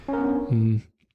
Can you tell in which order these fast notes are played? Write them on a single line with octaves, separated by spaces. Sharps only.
C#4 A#4 B3 D4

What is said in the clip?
Hm,